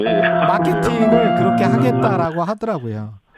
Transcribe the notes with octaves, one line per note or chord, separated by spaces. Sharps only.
F3 E5
F3
E3
A#3
E5
F3 F5
A#2
C3
C3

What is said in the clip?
예. 마케팅을 그렇게 하겠다라고 하더라고요.